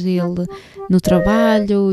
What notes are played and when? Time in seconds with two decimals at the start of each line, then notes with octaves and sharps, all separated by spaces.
0.15 F4
0.45 G4
0.75 G4
1.06 C5 D#5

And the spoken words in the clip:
dele no trabalho